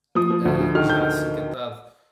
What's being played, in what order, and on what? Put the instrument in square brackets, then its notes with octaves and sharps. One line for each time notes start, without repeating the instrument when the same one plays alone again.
[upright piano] F3 D#6
F3
D2
D3
D#3 F6
G6